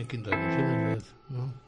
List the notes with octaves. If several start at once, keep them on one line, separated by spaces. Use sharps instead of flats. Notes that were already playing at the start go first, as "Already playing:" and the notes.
E3 C4 E4 A4